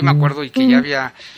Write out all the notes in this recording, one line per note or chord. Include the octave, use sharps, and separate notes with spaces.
C#3
D3
C4
B3